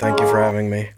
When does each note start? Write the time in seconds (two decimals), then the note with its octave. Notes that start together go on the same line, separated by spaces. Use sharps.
0.03 C#4
0.10 G#3
0.17 A#3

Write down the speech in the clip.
Thank you for having me.